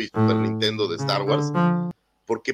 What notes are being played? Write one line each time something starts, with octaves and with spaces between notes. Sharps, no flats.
A2
C#3
D3
F3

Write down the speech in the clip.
y Super Nintendo de Star Wars, porque